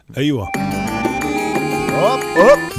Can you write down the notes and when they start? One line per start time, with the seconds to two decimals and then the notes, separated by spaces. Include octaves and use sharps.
0.41 G5
0.84 D4
1.20 D#2 G#4
1.97 D7 F#7
2.36 E3 B5 A6